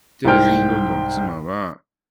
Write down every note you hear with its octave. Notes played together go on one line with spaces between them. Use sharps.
C2 G#2 C5 G5 F6